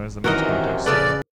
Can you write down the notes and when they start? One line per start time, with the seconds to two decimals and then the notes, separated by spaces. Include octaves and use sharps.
0.24 F#2 C3 D#3 E3 F#4 A#4 D#5
0.86 C#3 A4 B4 D5